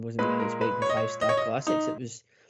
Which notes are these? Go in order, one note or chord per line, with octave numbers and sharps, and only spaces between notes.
A#2 G#3 B4
A#4
B4
C#5
D#5
C#5
D#5
C#5
D#5
D#4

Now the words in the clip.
Wasn't going to expecting five star classics. It was,